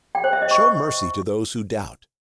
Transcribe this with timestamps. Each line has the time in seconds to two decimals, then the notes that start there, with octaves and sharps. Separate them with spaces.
0.15 G5
0.24 C5
0.33 E5
0.42 D#5
0.51 C#6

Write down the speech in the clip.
Show mercy to those who doubt.